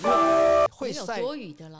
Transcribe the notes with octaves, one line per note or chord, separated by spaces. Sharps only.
G4 D5 E5